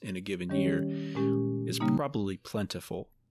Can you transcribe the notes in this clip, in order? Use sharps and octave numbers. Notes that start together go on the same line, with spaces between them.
D#3 G3 C#4 G4 C#5
A#2 G#3 C#4 G4
C#3 G3 A#3 D#4